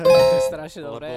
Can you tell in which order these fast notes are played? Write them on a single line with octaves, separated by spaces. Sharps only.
C5 G#5 E5 A#5